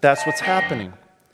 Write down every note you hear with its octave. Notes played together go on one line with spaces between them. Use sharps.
D#5 A5
C#2 B3 D4 A#4 C5 G5
F2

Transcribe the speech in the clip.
that's what's happening.